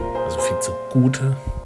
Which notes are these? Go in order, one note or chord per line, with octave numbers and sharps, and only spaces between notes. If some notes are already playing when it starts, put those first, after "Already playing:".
Already playing: C2 A#2 F4 G#4 A#4 C5
G#4 C5
G#4 C5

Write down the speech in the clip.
also viel zu gute